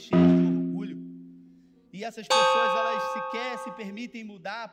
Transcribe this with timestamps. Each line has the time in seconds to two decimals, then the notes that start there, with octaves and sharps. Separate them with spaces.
0.13 F3 C4 F4
2.30 C5 G#5 A5 C#6 D#6 G6